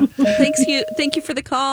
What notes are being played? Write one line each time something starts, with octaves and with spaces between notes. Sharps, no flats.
D#5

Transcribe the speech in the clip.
Thanks you. Thank you for the call.